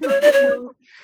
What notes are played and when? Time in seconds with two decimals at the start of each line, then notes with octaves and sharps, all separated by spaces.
0.03 C5
0.08 C#5
0.21 D5
0.33 C#5